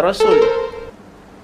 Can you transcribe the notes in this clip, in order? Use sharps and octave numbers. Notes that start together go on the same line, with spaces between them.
A4
A#4
C5